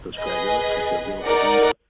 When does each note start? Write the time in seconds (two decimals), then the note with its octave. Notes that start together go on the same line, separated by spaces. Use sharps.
0.17 G#4 B4 D#5
1.22 D#4 A#4 D5 F#5